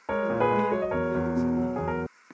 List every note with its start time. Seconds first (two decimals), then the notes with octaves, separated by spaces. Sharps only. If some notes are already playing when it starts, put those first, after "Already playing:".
0.09 G#3 A#4 C#5
0.30 A#2
0.40 G#4 B4
0.51 G#3
0.72 F#3 C#5
0.82 D#5
0.91 E2 A#4 C#5
1.15 E2
1.36 B2
1.57 F#3
1.76 E2 G#4
1.88 A#4